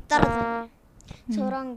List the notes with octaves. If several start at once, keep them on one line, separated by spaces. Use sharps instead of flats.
A#3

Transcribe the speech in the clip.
따라다녀요. 음. 저랑